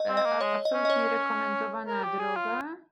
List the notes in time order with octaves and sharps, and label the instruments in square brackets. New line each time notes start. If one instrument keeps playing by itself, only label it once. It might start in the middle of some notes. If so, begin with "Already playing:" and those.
Already playing: [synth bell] D#5
[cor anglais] C4
[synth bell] D#5
[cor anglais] A#3
[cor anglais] G#3 [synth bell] C#5
[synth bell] D#5
[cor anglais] C#4
[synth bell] D#5
C#5
[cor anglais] A#4
G4
G#4
F4